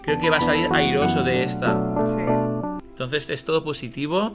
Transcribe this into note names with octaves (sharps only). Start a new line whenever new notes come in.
E2 E3 B3 D4 A5
B5
E2 E3 B3 D4 B5
A4
F#2 E3 B3 F#4
F#5
F#2 E3 B3 F#5
B2 F#3 A3 D4
B2 F#3 A3 D4 E5
B2 A3 D4
B2 A3 D4 D5
F#3 D4